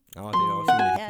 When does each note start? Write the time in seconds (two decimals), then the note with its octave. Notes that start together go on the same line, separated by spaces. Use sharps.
0.33 C6
0.68 F#5
0.79 F#4 G#5